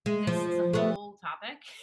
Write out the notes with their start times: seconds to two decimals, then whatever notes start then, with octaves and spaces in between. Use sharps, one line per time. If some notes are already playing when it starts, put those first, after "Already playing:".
0.06 G#3
0.27 F3
0.73 A3 B3